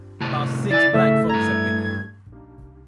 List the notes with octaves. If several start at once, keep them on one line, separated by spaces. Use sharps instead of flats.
A2 C3 A5
E4 D5 E5 G#5 A6
A2 C#3 A3 E5
G2 A#5 G#6